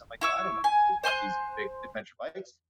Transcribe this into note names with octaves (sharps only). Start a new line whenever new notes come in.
E4 C#6 E6
G#5
C5 G#5 C6 F#6